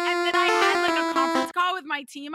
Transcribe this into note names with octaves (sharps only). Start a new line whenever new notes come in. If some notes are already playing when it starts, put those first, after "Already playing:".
Already playing: F4
F4
A4
G4
F4
E4
E4
C4